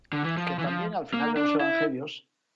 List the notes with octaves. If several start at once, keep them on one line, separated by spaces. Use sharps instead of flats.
D3
E3
F3
E3
F3
A#3
D4
E4